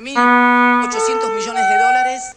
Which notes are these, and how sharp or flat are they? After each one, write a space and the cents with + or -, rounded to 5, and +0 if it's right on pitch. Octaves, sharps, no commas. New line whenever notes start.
B3 -15
A4 +25
F#5 +45